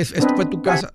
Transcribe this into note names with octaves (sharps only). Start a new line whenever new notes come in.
B3 C4 D4 B4 D#5
G4 C5 E5 F#5 G#5 A5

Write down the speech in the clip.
¿Es, ¿Fue tu casa?